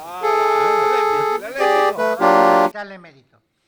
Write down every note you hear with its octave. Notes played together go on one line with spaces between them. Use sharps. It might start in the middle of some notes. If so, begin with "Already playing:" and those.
G#4 A4
G4 G#4 D5
A3 B4
F#3 A#3 D4 F4 G4